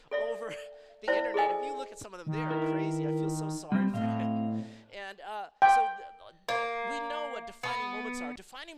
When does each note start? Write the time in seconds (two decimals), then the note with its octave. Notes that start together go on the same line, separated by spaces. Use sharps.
0.11 A4 D5 E5
1.08 E4 C5 D5 E5
1.34 G#4 A4 D#5 G#5
2.26 D#3
2.50 E4 A#4 B4
3.72 G3 C4
3.94 A2 C4 D#5 F5
5.62 G5
6.49 A#3
7.63 B3